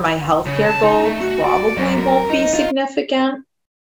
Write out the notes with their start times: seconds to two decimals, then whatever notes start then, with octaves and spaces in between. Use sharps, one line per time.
0.46 C#3
0.66 A5
0.83 D#4
1.04 A3
1.21 F#4
1.44 D5
1.77 F#2
1.98 A#4
2.30 D#4
2.54 F4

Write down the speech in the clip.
my healthcare goal probably won't be significant,